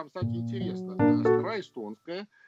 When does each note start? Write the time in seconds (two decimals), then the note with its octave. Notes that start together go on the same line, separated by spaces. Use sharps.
0.21 A#2
0.61 F#3
0.99 A#2 A#3 D4
1.25 F#4 A4